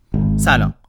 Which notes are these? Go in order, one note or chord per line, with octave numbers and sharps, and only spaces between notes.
G#1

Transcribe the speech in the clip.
سلام